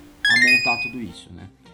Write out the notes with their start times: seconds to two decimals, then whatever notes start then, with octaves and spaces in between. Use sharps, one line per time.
0.25 G#6
0.30 A6
0.36 C7
0.42 A#6
0.47 D#7